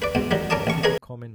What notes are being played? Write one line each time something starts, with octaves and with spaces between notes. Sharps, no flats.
B4 D5
G#2 B2
D#3 F#3 G3
C#4 A#4 D5 A5 D#6
A1 C#6
G#4 A#4 B4 C#5 D#5